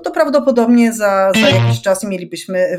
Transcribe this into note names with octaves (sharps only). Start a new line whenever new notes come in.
A3
C#4
A#2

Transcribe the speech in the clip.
to prawdopodobnie za, za jakiś czas mielibyśmy